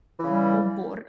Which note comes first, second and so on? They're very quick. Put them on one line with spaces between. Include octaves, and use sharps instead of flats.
E3 C#3 G3